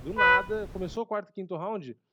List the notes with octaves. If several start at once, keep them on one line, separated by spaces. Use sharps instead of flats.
B4